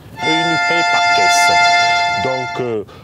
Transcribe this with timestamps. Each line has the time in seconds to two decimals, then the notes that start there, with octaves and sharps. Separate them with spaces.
0.18 F5 A5